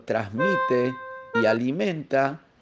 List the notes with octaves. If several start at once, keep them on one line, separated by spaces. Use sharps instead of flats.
C5
A#4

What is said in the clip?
transmite y alimenta